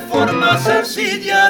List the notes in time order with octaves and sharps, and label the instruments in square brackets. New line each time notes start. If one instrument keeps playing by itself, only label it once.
[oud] G#2 A#3 [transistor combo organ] C#4 A4
[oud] E3 F#3 [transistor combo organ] D#6
[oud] C3 F3
[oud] A#3 F5 [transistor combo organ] A4 E5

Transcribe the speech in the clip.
forma sencilla